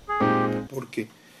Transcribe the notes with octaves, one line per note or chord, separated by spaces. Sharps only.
G#4
A#2 G#3 C4 D#4 G4